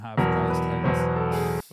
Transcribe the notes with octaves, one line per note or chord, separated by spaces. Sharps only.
E2 B2 F#3 A#4
B4
E2 B2 F#3 C5
B4
A4
G#4